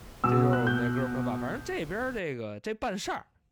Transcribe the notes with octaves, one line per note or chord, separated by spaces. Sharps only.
B2 E6
F#6
G6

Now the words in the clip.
这就是我们那哥们他爸。反正这边这个这办事儿